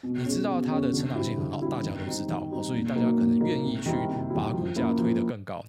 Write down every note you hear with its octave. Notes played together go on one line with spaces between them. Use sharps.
B2
G#3 C#4
B2
G#3 C#4
D3
G3 C4 E4
D3
G3 C4 E4
D#3
G3 C4 D#4
D#3
G3 C4 D#4
A#2
F#3 A#3 D#4
A#2
F#3 A#3 D#4
C3
D#3 G3 C4 E4
C3
D#3 G3 C4 E4
F3
A#3 C#4 E4
F3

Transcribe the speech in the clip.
你知道它的成长性很好，大家都知道，所以大家可能愿意去把股价推得更高。